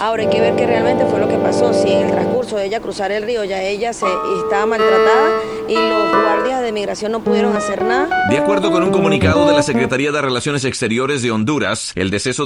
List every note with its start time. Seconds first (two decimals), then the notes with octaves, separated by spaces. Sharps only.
0.14 G2 A#2 F3 G3 A3 D4
4.02 A4 D#5 C#6
4.79 A3
5.76 E4
6.13 B4 C5 D5
7.26 G#3
7.56 D#5
7.80 F#4
8.11 F#5
8.29 D4
8.63 E4
8.86 G3
9.21 F#2
9.35 D4
9.74 A#3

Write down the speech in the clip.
Ahora hay que ver qué realmente fue lo que pasó, si en el transcurso de ella cruzar el río ya ella se estaba maltratada y los guardias de migración no pudieron hacer nada. De acuerdo con un comunicado de la Secretaría de Relaciones Exteriores de Honduras, el deceso